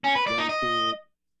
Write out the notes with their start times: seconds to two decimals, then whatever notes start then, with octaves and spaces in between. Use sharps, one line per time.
0.04 C#4
0.15 B4
0.27 D5
0.38 D#4
0.49 D#5